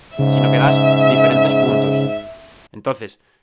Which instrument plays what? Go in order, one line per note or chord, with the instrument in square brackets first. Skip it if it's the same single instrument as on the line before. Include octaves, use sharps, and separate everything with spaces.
[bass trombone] G#2 [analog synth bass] C#3 [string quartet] E5